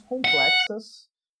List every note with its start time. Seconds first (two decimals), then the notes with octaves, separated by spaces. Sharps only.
0.25 F#5